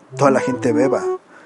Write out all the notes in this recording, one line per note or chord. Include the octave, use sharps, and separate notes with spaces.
C3
A3
B4
A2
D4
F#4
F#4